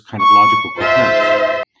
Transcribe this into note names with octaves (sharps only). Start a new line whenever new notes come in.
C#6
G#2 F4 C5 E5